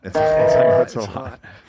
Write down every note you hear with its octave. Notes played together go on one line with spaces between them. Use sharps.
D#3
E3